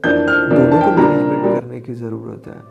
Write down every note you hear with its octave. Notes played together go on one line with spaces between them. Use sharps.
F2 E3 A#3 D4 G6
F6
F2 E3 A#3 D4
A5
G5
A#2 G3 A#3 D4 A#5
A#2 G3 A#3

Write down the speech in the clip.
دونوں کو مینجمنٹ کرنے کی ضرورت ہے۔